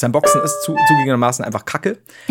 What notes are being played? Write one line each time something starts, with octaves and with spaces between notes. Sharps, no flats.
G#4 D5
A5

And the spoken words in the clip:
Sein Boxen ist zu, zugegebenermaßen einfach kacke,